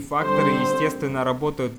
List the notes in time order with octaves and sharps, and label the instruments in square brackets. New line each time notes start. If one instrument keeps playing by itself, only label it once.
[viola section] D3 G3 C4 C5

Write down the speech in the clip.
факторы, естественно, работают